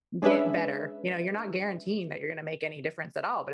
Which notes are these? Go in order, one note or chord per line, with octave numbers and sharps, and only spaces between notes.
G#3 C#4 D4 G#4 B4 E5